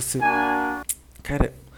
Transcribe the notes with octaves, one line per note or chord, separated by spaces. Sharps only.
A#3 D4 F#4 G#5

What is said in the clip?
você. Cara,